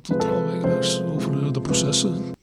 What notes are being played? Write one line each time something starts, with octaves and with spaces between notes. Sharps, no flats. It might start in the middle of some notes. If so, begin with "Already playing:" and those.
C3 F3 G#3 B4
A4
B4
C3 F3 G#3 C5
C3 F3 G#3
C3 F3 G#3 B4